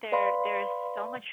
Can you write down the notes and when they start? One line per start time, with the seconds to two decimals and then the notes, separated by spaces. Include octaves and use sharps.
0.12 B4 D5 F5 B5 C6